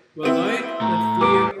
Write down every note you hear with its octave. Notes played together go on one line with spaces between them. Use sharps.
B3 C4 E4
A2 A#5
E2 E3 D6